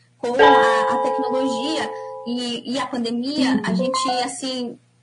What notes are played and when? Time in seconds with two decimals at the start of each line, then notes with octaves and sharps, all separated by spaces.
0.39 A4 C5 G#5 B5
3.38 C4
3.54 G#3
3.68 F#3
3.79 C5
3.94 C6
4.08 F#5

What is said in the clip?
com a, a tecnologia e, e, a pandemia, a gente, assim,